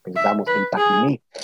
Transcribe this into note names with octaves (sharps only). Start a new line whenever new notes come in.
E5
B4
G#4